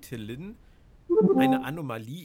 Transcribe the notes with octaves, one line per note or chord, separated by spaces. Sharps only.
F4
A4
F#3
G4
C4